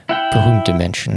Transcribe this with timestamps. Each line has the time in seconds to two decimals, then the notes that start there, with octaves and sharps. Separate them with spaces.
0.09 E4 F#5 G5